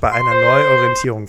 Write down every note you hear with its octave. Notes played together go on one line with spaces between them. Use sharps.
C6
C5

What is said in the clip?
bei einer Neuorientierung